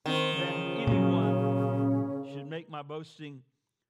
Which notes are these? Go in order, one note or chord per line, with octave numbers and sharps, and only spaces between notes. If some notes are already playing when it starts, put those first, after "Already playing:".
D#3 C4
C#3 F3
A#2 F#3 C#4